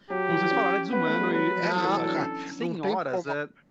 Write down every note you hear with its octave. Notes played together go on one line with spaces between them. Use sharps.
F#3 G4
E3
C#4
B3 B4
A3
G3
F#3 B4
E3 A4
E3
F#3
D4
C#4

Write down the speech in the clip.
Como vocês falaram, é desumano e é Não, verdade. cara, não tem Senhoras, como- é.